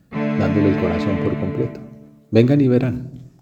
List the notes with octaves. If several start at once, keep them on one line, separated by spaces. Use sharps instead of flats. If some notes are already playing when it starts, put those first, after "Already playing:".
D3 A3